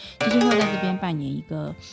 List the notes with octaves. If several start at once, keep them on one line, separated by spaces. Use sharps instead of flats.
D3
E3
G#4
G#3
D#3